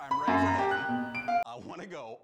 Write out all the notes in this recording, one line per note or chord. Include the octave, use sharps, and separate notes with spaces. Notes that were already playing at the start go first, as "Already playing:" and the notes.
B5
F#2
A#5
G4
F#6
B2
D7
F5